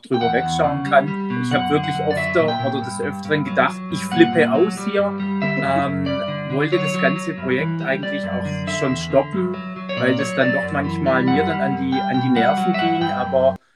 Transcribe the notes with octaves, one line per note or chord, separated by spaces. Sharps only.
G5
E2 F#5
E2
C#3
G3
G3
B2
F#2 F#5
D3
F#5
F#2
D5
F#3 E5
A#2
G5
A#2
G2
G2
G2
F#3
F#3
G2
A#2 F#5
A#2
F#3
G3
G2
G3
D3 E5
F#2
F#2
G2 D5
D3
D3
F#3 C#5
F#3
F#3
G2
E3
G3
G3 D5
F#2
D3
D3 E5
E2
D3
G2
F#3
F#3
C#5
A#2 D5
F#3 C#5
F#3 D5
F#2
E3
G3
F#2 F#5
G3
F#2
G3 G5
B2 G5
G3 F#5
F#3 F#5
E5
G2 F#5
G2 G5
F#2